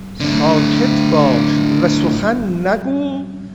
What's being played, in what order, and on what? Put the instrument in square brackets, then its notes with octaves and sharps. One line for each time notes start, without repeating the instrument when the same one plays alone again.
[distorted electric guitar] A2 D3